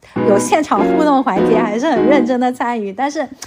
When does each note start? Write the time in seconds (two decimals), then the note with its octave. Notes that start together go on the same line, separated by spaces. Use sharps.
0.16 B2 G#3 B3 D#4
0.76 F#3 A#3 C#4 F4
1.36 F3 B3 D#4 F#4
1.96 D#3 G#3 D#4 F#4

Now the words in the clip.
有现场互动环节还是很认真的参与，但是